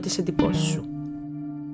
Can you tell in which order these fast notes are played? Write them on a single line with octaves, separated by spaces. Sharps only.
D4 G#3 F#3 D#3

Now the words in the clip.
τις εντυπώσεις σου.